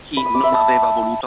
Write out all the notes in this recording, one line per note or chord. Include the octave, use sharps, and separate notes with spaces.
B5
D#6
D6
E5
A5